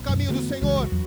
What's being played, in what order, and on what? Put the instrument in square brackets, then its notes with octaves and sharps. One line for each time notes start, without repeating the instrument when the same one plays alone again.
[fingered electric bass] F#2 B2
D3 A3 B3
C2 C#3 E3 G#3
E2 F#3